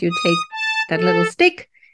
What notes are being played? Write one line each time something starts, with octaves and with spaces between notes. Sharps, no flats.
D#6
A5
A4